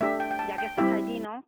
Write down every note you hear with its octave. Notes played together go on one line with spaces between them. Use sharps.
A3 D4 G4 E5
G5
G5
A5
G5
G3 C4 E4 G4 E5